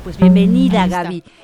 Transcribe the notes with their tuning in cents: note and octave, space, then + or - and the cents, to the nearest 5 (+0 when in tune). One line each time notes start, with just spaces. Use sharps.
F#3 -25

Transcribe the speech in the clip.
Pues bienvenida, Gaby.